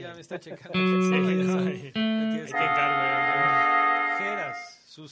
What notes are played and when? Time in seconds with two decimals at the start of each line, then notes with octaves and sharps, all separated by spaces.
0.74 F#3
1.96 A3
2.52 B3 D4 G#4 A4 D#5 F5